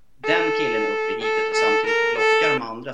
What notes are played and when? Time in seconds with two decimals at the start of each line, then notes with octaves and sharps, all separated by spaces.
0.25 A4
1.22 A4
1.54 A4
1.87 A#4
2.18 A4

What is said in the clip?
den killen upp i heatet och samtidigt blocka de andra.